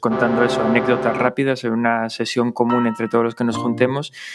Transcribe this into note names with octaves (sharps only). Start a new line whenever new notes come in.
D2 C3
A#5 E6 A#6 F#7
A#2 D4 C6